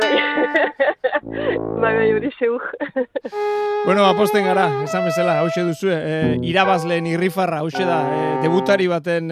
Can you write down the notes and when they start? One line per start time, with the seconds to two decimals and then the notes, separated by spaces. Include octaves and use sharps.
0.01 D4
1.24 A1
3.33 G#4
4.03 G#4
4.87 E5
6.22 F2 B2
6.64 B4 G5 C#6
7.75 C3 F#5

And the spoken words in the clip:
bai. bai, bai, hori zeur. Bueno, aposten gara, esan bezala, hause duzu, e, irabazleen irrifarra, hause da, e, debutari baten